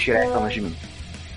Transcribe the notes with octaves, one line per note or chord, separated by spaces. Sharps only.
B3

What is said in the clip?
tirar essa lança de mim.